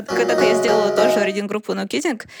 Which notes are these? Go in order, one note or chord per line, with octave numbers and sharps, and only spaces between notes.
A#2 F#3 C#4
D#4
F#2 C#3 G#3 C#4 F#4
F#2 C#3 G#3 C#4
F#2 C#3 G#3 D#4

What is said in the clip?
Когда-то я сделала тоже рейдинг-группу No Kidding.